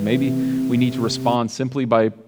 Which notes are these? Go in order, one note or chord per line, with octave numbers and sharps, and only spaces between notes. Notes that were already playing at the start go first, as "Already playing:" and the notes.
Already playing: E3
C3
C3
C3
C3